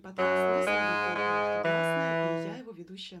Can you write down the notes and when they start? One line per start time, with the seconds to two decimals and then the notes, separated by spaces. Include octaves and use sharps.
0.18 F#2 F#3
0.67 G#2 G#3
1.16 G#2 G#3
1.64 E3